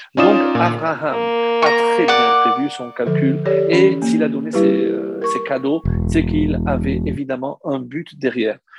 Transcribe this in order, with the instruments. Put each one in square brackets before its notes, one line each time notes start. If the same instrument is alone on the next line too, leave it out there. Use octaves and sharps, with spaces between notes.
[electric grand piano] C#4 D#4 F4 D5 D#6 E7
A#2
[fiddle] A#3
[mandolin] A#5 C#6
D5 F#5
[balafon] D3 F3 A4
G4 A4 C#5 D5
E3 C#4
A#3
G3 E4 G4 B4
A#4 C#6
[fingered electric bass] E1